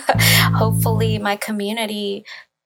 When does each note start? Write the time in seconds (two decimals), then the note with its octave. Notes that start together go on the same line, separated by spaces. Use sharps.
0.15 A1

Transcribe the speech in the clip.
Hopefully my community